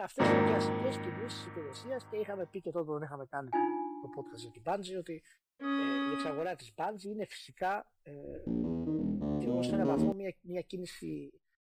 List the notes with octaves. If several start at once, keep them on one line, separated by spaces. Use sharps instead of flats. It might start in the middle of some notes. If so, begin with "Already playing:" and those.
F2 G#2 D#3 F#3 A#3 D4
D4 D#4 F4 G#5
C#4 D#6
A#1
E2
D#3
E1
D2
B2
D#2
C#3
D#2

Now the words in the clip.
Αυτές είναι κλασικές κινήσεις υπηρεσίας και είχαμε πει και τότε όταν είχαμε κάνει το, το podcast για την μπάντζι ότι ε, η εξαγορά της μπάντζι είναι φυσικά ε, και ως ένα βαθμό μια, μια κίνηση